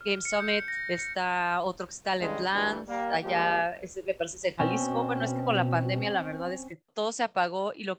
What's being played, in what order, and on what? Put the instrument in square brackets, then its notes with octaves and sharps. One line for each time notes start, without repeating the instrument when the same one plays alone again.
[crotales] F6
C#7
G6
A#6
C#7
[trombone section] A1 G2 C#3 G3 G#3
G2 A#2 E3 G3 D4
G3 A#3
F3 G3 G#3 A#3 G4
[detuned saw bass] B2 [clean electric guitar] C4 C#4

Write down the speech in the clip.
Game Summit, está otro que está Land, allá, ese me parece en Jalisco. Bueno, es que con la pandemia la verdad es que todo se apagó y lo